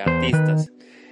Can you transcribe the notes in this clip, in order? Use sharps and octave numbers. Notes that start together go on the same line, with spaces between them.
E2 C5
D#3 B4